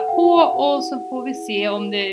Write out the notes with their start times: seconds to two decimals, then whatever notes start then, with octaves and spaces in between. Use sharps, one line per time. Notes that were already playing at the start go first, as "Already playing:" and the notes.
Already playing: A4 F#5
0.08 F#4 F5 G5
0.23 F5 G5
0.33 F#4
0.39 F#5
0.54 G4 F#5
0.74 E4
0.94 E4
1.15 G#4
1.35 E4
1.56 E4
1.76 A#4